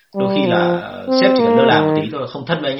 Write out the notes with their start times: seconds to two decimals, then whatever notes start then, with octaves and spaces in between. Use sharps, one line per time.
0.15 G3
0.46 F3
1.09 C4
1.39 A#3
1.70 D#3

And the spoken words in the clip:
Đôi khi là sếp chỉ cần lơ là một tí thôi, không thân với anh